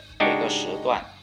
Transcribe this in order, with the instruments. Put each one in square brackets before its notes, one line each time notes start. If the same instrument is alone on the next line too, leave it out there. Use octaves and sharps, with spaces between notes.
[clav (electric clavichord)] C#3 G#3 D4 D#4 F#4 G4